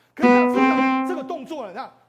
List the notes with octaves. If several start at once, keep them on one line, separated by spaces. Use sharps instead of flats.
B3
C4